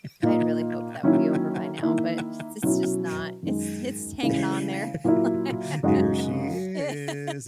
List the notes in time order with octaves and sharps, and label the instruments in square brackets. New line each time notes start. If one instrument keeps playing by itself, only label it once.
[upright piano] A#2 A#3 D#4
D#3 F#3 A#3 C#4 E4
D#3 A#3 E4
B2 F#3 C#4 E4
F#2 D#3 G#3
C#3 E3 G#3
A#2 F#3 A#3 E4
F#2 C#3 G#3 D#4 F#4